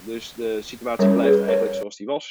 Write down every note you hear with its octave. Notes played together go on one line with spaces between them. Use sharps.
G3 C#4 A#4 C#5
G#4 B4
A#4 C#5